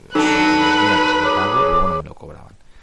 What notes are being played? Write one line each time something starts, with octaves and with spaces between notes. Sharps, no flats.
F#3 D4 D#4 A4 B4
G#4 C#5 D6